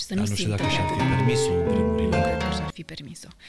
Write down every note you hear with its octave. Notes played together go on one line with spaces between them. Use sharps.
C#3 D#4
C3
A4
A3 B4
D#2 C5 F5 A5
F#3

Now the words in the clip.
Să Dar nu, nu știu dacă și-ar fi permis-o în vremurile Nu, nu cred că și-ar fi permis-o.